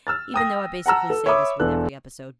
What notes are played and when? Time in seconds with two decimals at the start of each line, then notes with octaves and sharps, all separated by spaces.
0.07 E6 F6 A6
0.34 G5 D#6 A#6
0.86 F#5 A5 A#5 E6
1.10 A4
1.26 C#5 E5 B5 D6 D#6
1.60 E1 D4 A4 F#6